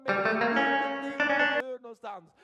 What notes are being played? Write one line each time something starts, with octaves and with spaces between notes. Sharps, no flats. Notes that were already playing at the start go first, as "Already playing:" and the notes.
G3
A3
A#3
C#4
D4
C#4
D4